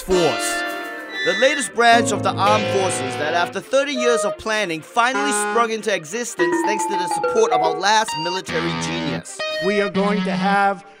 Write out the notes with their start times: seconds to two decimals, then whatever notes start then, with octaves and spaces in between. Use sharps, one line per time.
0.10 A3 D4 D#4 F4 F5
1.12 A6 B6
1.91 A1 G#2 A#3 C4 C#5
2.46 F#3 B3 C5
3.96 D#5
5.14 G#3
6.39 F4
6.52 E4
6.64 A5
6.79 A5
6.93 A5
7.11 G#5
7.24 B4
7.37 A#4
7.52 F#5
7.65 G#4
8.09 A#5
8.49 E2
9.40 D#5
9.95 F#3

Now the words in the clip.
Force. The latest branch of the armed forces that, after 30 years of planning, finally sprung into existence thanks to the support of our last military genius. We are going to have